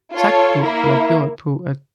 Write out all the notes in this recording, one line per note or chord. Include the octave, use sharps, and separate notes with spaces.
F4 A4 C#5
A#3 E4 A#4